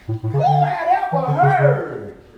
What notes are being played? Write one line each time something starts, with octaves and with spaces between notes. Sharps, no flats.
A2
A2
C#3
D3
E3
D3
C#3
C#3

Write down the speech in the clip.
who had ever heard